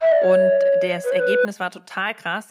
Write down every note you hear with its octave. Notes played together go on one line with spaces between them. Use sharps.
E5
D5
C#5
B4
C#5
B4